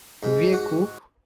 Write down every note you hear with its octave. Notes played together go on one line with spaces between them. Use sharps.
G#2
F#4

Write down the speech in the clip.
wieków,